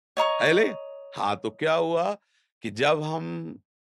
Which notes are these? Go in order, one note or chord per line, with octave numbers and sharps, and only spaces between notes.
C#5 D#5 A#5 C#6